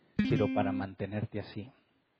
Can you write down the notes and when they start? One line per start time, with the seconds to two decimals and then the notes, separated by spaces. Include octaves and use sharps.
0.19 G#3
0.24 C4
0.30 D3
0.35 C4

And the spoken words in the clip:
sino para mantenerte así.